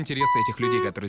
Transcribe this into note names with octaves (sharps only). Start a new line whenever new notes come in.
B5
F#4